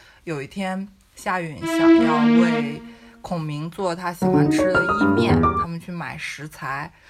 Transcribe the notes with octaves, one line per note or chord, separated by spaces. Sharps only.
E4
A#3
F#3
D3
D#4
C#5
F6
D#6
G2
A#2
E2
D6